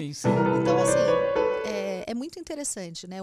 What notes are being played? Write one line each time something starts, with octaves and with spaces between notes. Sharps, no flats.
C3 E3 G3 A4 B4
A#4
A4 B4
B4 C#5
C#5
C5 D5
B4 C#5
A4 B4